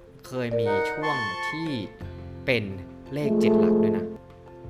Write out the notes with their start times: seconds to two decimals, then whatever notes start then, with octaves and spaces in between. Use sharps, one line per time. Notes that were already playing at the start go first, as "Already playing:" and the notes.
0.51 A#4 D5
0.66 D#4 F#5
1.03 A5 C6 C#6
3.24 F3 G#3 A3